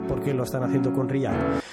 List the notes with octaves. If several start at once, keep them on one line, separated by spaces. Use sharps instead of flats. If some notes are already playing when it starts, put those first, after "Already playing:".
Already playing: A2 F#3 A3 C#4 F#4
C#3 F#3 C#4
E1 E2 C#3 E3 A3